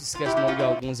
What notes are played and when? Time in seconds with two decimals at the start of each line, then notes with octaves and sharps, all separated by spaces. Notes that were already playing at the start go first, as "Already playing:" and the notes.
0.15 F4
0.25 E3 E4 G4
0.29 C3
0.37 E4 G4
0.48 C#4 F4
0.59 C4 E4